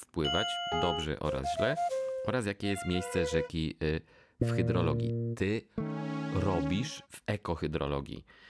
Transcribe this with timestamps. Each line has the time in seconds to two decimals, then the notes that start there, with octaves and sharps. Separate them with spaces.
0.25 F5 F#7
0.72 G#4
1.25 C5
1.44 F5
1.56 E5
1.76 F5
1.90 C5
2.61 F5
2.95 B4
4.41 A#2
5.78 D#3 A3 C#4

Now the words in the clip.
wpływać, dobrze oraz źle, oraz jakie jest miejsce rzeki w hydrologii. Ty robisz w ekohydrologii.